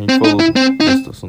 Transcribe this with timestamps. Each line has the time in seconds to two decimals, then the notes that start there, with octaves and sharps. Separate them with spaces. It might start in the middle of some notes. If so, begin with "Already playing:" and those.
0.09 C4
0.24 D#4
0.40 E4
0.56 C4
0.80 D#4
0.87 C4